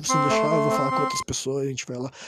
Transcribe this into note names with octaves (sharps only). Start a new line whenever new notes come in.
C4 C6
A3
A3
C4
C4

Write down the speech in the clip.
você não deixar, eu vou falar com outras pessoas, a gente vai lá.